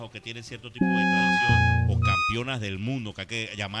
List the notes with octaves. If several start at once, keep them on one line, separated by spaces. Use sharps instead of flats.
F#3 C4 G#5
F2 A#2
D#6